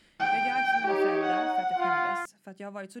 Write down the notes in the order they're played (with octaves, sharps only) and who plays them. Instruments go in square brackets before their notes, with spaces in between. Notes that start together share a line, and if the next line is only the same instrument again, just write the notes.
[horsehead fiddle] G5
[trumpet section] D#4 C#5 [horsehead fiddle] G4
[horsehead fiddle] F#5
[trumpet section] F4